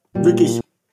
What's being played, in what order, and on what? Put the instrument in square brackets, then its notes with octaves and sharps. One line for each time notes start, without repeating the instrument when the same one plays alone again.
[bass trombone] A#2 [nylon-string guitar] G3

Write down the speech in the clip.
wirklich